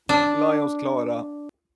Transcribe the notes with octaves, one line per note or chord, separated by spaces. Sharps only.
D4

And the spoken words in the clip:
Lions klara.